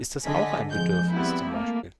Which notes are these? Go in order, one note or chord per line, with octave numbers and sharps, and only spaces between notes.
D3 G#4 D#5 B6
F2 G#3 G6
G3 B3 C4 E4
A3 A#3